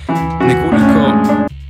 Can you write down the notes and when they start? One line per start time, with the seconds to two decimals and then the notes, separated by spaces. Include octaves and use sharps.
0.09 E3 E4
0.40 E3 F#4
0.72 A2 D4
0.80 C#4
0.88 D4
1.04 G#3
1.29 D4